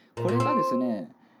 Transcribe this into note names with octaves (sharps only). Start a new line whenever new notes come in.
A#2
A#2
C4